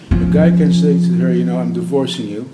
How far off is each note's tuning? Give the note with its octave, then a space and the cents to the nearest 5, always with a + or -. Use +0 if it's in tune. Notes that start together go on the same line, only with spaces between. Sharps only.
F3 +0 C#4 +0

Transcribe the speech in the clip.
the guy can say to her, you know, I'm divorcing you.